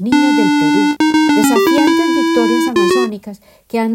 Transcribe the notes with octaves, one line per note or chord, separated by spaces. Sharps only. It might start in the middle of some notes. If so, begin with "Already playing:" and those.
D4
D#4
D#4
D4
C#4
G4
E4
D#4
E4
F4
F#4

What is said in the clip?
niños del Perú, desafiantes victorias amazónicas que han